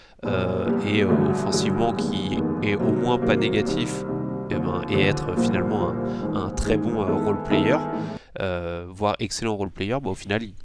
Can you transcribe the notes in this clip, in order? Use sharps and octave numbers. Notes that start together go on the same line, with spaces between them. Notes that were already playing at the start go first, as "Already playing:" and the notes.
A#1 A#2 G3 B3
A#1 A#2 G3 B3
A1 G2 D3 F#3 A3
A1 G2 D3 F#3 A3
F1 D#2 D#3 G#3 B3
F1 D#2 D#3 G#3 B3
C3 D#3 F#3 A#3
C3 D#3 F#3 A#3
C2 C3 D#3
C2 C3 D#3
D#2 D3 F3
D#2 D3 F3
C2 A#2 F3 A#3
C2 A#2 F3 A#3
A1 G#2 D#3 G#3
A1 G#2 D#3 G#3
D#3 G#3 B3 E4 A4
D#3 G#3 B3 E4 A4
A2 E3 A3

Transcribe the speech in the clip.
euh, et euh, offensivement qui est au moins pas négatif, et, eh ben, et être finalement un, très bon euh, role player, voire excellent role player, bah, au final,